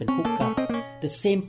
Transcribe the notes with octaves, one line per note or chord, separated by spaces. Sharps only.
C4 C#4
A#3 A4
A3 C#4
C4 D#5
A#3
C#4